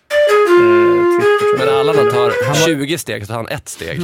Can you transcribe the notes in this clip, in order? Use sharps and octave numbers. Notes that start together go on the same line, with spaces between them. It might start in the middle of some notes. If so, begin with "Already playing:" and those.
D5
G#4
F4
G#4
G#4
A4
G#4
G#4
B4
C5
B4